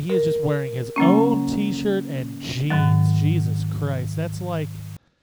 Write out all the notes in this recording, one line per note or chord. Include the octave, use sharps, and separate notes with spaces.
A#4
C#3 F#3 A#3 C#4
G#2 D#3 F#3